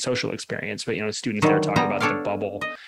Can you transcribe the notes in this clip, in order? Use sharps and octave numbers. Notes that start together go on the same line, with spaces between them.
D3 D#3 F#3 G3
D3 G3 B3 G4 G#4 A#5
D4 A4 C#5 D5 F5
D#5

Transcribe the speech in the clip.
social experience. But you know, students there talk about the bubble.